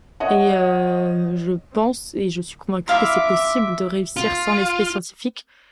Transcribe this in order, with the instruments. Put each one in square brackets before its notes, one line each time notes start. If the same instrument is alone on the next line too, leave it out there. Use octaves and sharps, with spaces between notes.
[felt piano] C#5 D#5 F#5
[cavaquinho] E4 F5 C6 [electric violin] E5 D6
[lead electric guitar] F4